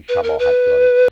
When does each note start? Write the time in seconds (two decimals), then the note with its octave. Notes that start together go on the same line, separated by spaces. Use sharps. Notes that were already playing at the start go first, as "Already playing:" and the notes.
0.09 B4
0.23 A#4
0.39 B4